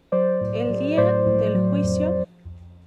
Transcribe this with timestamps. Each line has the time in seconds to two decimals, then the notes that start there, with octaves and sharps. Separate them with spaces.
0.12 F#3 C5 D5
0.41 A2
0.70 F#3
0.97 A2 C5 D5
1.26 A2
1.54 F#3
1.83 F2